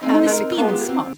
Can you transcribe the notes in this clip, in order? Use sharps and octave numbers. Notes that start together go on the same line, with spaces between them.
G#3 C4 D#4
C4 D#4 A#4
B3 F4 G4
C4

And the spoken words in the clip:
Hon är Anna Nicole spinsmal.